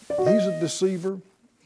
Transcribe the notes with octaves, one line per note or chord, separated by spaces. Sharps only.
D5
F#4
D#5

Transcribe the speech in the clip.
he's a deceiver,